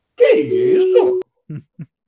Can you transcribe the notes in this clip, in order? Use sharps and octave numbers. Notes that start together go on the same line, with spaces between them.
A4
F#4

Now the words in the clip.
Que isso?